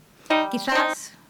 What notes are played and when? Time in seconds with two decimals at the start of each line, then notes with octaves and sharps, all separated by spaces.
0.30 G3 D#4
0.71 C4 D4 D#4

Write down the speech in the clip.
Quizás